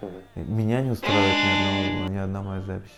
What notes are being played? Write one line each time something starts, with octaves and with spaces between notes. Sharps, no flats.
G#3 D4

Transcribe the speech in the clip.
Меня не устраивает ни, одно, ни одна моя запись.